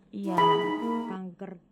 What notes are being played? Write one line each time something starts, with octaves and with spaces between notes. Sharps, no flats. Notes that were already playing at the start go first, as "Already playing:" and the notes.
E4
G#4 B5
D#4
A#3